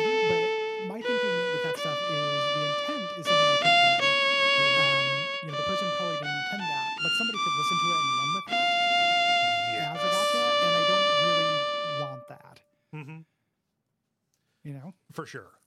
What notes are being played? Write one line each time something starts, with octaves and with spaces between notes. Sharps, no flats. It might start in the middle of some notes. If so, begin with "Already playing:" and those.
Already playing: A4
B4
D5
D5
F5
C#5
D5
F#5
A5
F6
D6
F5
D5